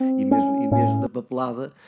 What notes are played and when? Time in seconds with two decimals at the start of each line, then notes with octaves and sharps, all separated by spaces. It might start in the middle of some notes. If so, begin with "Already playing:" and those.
Already playing: C4
0.31 C#4
0.71 A2 C#4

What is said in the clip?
E mesmo, e mesmo da papelada,